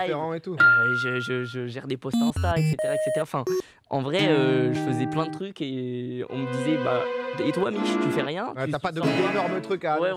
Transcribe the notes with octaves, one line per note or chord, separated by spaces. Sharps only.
F6
A#3
F2
D#3
D#5
F#4
D#3
G4
B3 B4 C5
G#3 A#3 C4 D4 E4 F4
G2 C#3 E3 G#3 A3 E4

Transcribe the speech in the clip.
différents et tout. Euh, je, je- je gère des posts Insta, etc. etc. Enfin, en vrai, euh, je faisais plein de trucs et on me disait, bah, et toi, Mich, tu fais rien? Ouais, t'as pas d'énormes trucs à Ouais, annoncer.